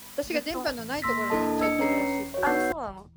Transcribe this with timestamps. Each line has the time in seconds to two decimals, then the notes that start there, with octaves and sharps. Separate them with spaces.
1.02 A#3 C6 E6 A#6 B6
1.30 A#3 D4 E4 A4 D#5 A5
1.59 D4 D#5 E6 C#7
1.79 C#4 B4 C#5 A#5 C7 C#7
2.34 F#4 C#5
2.46 B3 D#4 B4 F#5 G6 C7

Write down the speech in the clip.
私が電波のないところに行っちゃってるらしいから。あそうなの？